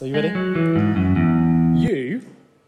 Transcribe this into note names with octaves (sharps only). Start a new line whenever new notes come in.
G#3
F#3
E3
G#2
F#2
E2